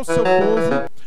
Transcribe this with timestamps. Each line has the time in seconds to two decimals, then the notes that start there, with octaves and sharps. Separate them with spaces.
0.09 E3
0.25 F#3
0.41 E3
0.56 E3
0.71 C#3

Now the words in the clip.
o seu povo.